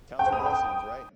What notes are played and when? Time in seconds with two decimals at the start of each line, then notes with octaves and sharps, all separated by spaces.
0.19 G5
0.26 C5
0.33 D#6
0.39 B5
0.46 G5